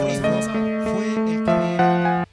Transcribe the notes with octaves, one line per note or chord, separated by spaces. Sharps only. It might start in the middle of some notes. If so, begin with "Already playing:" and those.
Already playing: C#3 D5
A3 D#5
A3
A3
A3
F3 E5
F3 F#5
G#5